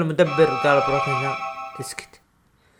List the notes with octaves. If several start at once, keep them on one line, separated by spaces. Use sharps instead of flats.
E5 G5 C#6 D#6 E6